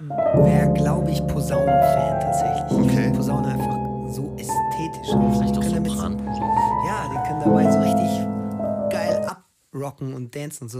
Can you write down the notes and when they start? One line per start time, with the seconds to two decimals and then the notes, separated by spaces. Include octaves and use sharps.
0.10 F5
0.18 E5
0.26 D#5
0.33 D2 C#3 F3 G#3 D5
1.52 C#5
1.67 F5
1.82 E5
1.97 G#5
2.12 G5
2.26 F5
2.41 F#5
2.56 F#5
2.71 C#2 C3 E3 G3 B3
3.30 G#5
3.60 G#5
4.49 A5
5.08 C#2 B2 G#3 G#5
6.27 G#5
6.42 A5
6.57 A#5
6.71 B5
7.16 F#5
7.45 G#2 E3 A3 C4 F#5
7.65 E5
7.85 F5
8.59 E5
8.64 D#5
8.79 D5
8.94 D#5
9.08 D#5